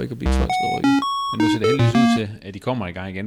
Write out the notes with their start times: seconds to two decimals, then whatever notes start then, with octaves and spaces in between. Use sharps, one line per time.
0.26 C2
0.50 F#5
0.84 C#4
1.02 C#6
1.40 D#4
1.64 A4
1.79 A#2
1.95 A#3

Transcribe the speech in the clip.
ikke at blive tvangsnedrykket. Men nu ser det heldigvis ud til, at de kommer i gang igen.